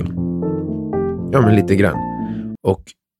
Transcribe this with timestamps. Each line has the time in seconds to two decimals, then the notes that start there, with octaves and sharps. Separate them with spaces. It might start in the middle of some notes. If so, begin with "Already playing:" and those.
Already playing: F1
0.17 F2
0.42 D#3 A4
0.68 A3
0.93 F1 G4
1.18 F2
1.43 F3 F5
1.69 C4
1.94 A#1 A5
2.19 A2